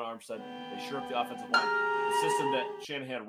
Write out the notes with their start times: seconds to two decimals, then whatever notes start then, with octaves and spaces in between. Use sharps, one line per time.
0.36 B3 G5
1.54 G4 G#4 A#5 F6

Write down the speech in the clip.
Armstead, they shore up the offensive line. The system that Shanahan